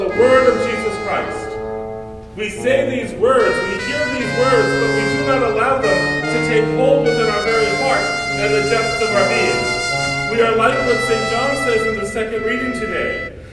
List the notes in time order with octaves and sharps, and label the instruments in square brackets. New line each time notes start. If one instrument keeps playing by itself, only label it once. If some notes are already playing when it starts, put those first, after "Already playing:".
[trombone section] A2 [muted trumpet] G#4
[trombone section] A#2
B2
[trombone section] B2 [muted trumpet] A#4
[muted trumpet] B4
[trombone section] C#3 [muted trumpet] C5
[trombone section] D3 [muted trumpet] D#5
[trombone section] D#3 [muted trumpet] F5
[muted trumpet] F#5
[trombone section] D3 [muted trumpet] F5
[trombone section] C#3
B2
C#3
C3
[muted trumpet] E5
[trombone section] B2 [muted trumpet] E5